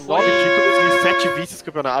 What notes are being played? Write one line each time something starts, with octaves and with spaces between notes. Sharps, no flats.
F4 C#5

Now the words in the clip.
nove títulos e sete vices campeonato.